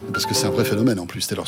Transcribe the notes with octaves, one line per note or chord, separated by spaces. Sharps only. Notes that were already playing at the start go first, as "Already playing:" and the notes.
Already playing: A2 G3 A#3
F6
A5
C3 D#3 G3 C4